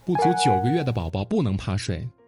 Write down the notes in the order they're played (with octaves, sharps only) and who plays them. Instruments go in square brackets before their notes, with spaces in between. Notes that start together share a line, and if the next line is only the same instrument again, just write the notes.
[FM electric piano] G#5
A#4
F#5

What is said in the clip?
不足九个月的宝宝不能趴睡，